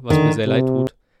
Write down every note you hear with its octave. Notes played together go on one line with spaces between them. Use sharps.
D3 D#3
C3